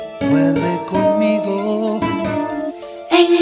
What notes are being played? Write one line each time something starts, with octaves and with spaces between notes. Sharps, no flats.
C#4
A#4
D#4
E4
D4 D#4